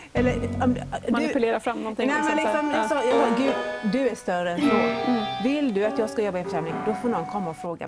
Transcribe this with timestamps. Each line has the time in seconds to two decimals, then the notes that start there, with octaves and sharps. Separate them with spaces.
0.16 F#1 B3
2.09 D4 D#5
3.11 A#2 A#4 F5
3.44 B3 G#4 D#5
4.61 C2 F#2 C3 G3 A#3 A#4 E5
4.95 G4 G#4 F#5
5.84 C#4 G4
6.44 F2 G4
6.69 C#2 G2 B2 F#5